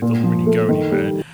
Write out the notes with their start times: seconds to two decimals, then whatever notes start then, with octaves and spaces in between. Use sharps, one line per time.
0.02 A#2
0.24 F3
0.46 A3
0.69 D#3
0.92 G3